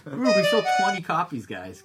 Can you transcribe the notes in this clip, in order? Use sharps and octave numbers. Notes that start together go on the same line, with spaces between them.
D#5
D5
F#5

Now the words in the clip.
ooh, we sold twenty copies, guys.